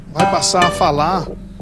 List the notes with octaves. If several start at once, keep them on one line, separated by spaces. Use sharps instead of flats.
G3
D5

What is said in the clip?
vai passar a falar,